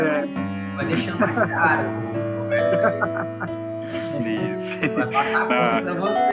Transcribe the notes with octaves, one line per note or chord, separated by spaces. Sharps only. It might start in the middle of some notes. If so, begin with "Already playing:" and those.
Already playing: G3 C#4
G2
A2
A2
A2 E5
A2 D5
D5
B3 E5
E4
E4
E4
F#3 E5
A3
A3
C#4
E5
B3 F#5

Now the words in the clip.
é. mas vai deixando mais caro. O Roberto vai, vai passar a conta para você